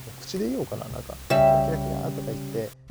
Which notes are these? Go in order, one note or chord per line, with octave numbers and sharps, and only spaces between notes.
C#3 G3 E5